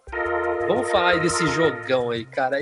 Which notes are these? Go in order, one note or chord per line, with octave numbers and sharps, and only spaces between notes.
F4 A4 A#4 D#5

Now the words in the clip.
vamos falar aí desse jogão aí, cara.